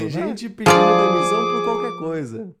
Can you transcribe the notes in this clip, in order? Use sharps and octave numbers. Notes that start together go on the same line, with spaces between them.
F3 F4 G#4 D5 D6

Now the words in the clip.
Tem né? gente pedindo demissão por qualquer coisa.